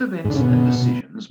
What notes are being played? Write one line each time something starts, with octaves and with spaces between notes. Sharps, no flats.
G#2
D3
C#3
B2